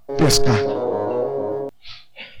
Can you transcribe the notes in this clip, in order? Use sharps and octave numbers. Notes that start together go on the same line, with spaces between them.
C#3
G#2
B2
F#2
G#2
B2
C#3
G#2
C#3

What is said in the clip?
pescar.